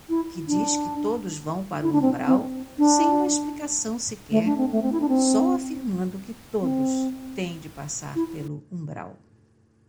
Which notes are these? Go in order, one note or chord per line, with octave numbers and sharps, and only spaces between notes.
E4
D4
E4
D4
C4
C4
D4
A3
D4
C4
A3
C4
E4
D4
C4
C4
E4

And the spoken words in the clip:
que diz que todos vão para o umbral sem uma explicação sequer, só afirmando que todos têm de passar pelo umbral.